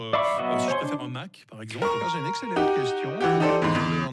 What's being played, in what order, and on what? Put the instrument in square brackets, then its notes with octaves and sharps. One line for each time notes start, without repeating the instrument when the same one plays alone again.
[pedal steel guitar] D5 E5 F5 B5 C#6
F#3 B3 F#4 D#5 E5
C5 C#5 G#5 C6
D4
[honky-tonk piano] A#4 A#5 C#6
D#4 F#4 G4
E3 F#4 G4
D#4 G4 A4 C5 D5
E2 G#2
E2